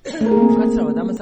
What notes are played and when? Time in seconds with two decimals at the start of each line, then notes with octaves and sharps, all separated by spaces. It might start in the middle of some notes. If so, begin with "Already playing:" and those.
0.21 A3
0.26 A#4
0.31 G#4
0.37 A#3
0.42 C4